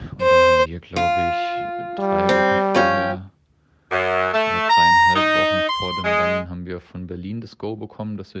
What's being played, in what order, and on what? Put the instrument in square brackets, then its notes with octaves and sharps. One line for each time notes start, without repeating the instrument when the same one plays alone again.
[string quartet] C5
[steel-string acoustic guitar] F4
[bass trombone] G3
[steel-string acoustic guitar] C4
F3 C#4 G5
[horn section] F#2
A3
A#5
D#4
C6
G#3